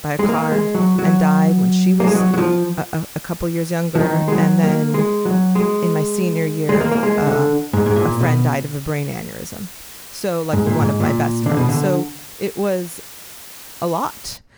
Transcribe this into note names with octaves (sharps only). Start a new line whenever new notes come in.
G#3
A#3
G#3
F#3
F#3
A#3
G#3
F#3
F#3
F3
F3
D#3
G#3
F#3
A#3
G#3
F#3
G#3
G#3
A#3
A#3
G#3
D3
G#2
G#2
A#2
B2
G#2
A#2
G#2
A#2
D3
B2
D3